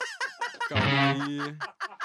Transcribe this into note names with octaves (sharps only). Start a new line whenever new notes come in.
G#2
G2
C#3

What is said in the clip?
Calma aí.